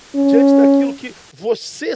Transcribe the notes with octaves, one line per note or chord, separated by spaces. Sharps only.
C#4